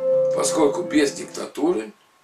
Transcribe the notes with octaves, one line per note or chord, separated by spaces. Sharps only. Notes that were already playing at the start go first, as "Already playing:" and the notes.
Already playing: F3 A#3 C4 A4
D3
F3 C4
E3
A3 E4 A4
E3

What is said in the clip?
Поскольку без диктатуры